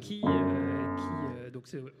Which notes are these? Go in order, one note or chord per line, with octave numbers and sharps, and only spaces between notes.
G1 F#2